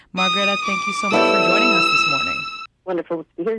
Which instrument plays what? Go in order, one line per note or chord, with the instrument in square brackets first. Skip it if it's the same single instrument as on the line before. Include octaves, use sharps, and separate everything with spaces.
[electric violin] D#6
D6
[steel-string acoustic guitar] G3 B3 E4 A4 C#5 [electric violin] E6